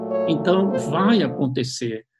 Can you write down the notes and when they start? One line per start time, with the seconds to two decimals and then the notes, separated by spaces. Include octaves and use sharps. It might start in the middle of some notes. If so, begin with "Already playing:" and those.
Already playing: A#2 F#3 A3
0.11 C#5
0.69 C5
0.98 D3 F3 A3 B4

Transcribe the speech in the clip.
Então, vai acontecer.